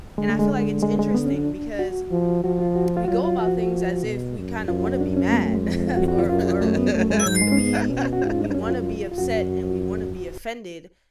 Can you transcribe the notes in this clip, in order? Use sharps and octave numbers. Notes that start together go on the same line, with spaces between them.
D3 G#3
A3
G#3
G#3
G#3
D3 B3
C#4
D4
F#4
F3
F3 F#4
F4
F#4
F4
F4
F#4
F#3 F4
F4
F3 F#4
B2
F#2
F#2 F4
F#4
D4
C#4
A3
B3
G#3
A3
G#3
F2
F4
F#4
F#4
F4
F#2 F4
A3
B3
F#2 A3
G#3
G#2 F#3
G#3
C#4
B3
B2 C#4
F#4
G#2
F4
D4
F#2 C#4
F#4
F4
F4
F#2 F#4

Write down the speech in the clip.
and i feel like it's interesting because we go about things as if we kind of want to be mad or, or we we we want to be upset and we want to be offended